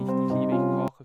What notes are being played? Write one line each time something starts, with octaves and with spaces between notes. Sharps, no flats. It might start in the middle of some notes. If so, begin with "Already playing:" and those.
Already playing: C3 G3
C4
C3 C4 D#4
C#4 F4
G3